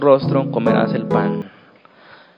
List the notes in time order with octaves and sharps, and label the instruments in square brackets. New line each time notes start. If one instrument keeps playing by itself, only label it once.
[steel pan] C#3 E3 B3
E3 G#3 B3 A4 C#5
E3 G#3 B3 G#4 B4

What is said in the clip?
rostro comerás el pan.